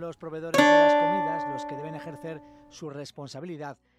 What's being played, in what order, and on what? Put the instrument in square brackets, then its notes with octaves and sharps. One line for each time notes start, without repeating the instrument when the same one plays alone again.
[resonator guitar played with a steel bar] D4 C#5